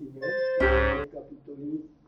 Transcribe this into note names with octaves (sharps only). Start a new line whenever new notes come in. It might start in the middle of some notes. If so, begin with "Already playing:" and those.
C5 A6
C2 G#2 C#4 G4